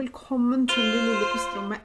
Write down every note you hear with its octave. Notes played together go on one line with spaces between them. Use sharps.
F4 C5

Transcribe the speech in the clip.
velkommen til det lille pusterommet